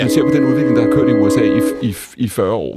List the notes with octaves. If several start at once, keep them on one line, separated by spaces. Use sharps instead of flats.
C#4 D#4 G#4 B4 C6